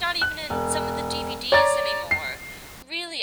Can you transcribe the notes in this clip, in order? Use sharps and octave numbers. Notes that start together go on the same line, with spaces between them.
F#6
E1
C#5 D5 A#5 A6
C7